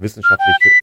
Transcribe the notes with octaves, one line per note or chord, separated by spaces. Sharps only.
F6
G5
B6